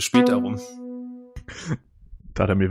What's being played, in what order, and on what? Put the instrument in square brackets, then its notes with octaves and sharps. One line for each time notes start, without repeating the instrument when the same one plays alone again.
[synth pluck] B3